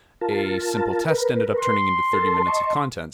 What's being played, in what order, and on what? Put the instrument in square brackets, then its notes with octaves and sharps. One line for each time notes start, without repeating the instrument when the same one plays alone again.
[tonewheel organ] F4 A#4 A5
A#4 B4
[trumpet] C6
[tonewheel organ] A4 A#4 A5
D#5 A5 C#6